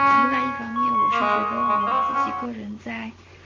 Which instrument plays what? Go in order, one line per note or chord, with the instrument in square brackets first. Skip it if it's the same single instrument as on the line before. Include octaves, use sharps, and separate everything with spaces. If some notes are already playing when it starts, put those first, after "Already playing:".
Already playing: [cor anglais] C#4
[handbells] C#6
C#6
C6
[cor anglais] A#3
[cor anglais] G#3 [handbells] C#6
[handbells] C6
C6
C#6
[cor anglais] G#3 [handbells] C#6
[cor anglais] A#3 [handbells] C6
[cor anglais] C4 [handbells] C#6
[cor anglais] C#4 [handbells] F#5